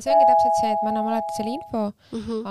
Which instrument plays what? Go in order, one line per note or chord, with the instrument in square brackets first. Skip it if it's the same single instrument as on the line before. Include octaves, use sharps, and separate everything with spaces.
[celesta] E5 G#5